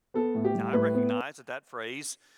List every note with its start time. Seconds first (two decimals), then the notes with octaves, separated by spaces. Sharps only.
0.14 B3 A4
0.35 A2
0.45 G4
0.55 G3
0.73 A2 B4
0.94 B3